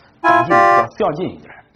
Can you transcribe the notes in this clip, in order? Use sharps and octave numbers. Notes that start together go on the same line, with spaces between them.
E4 F4 G#5
F4 G4 D5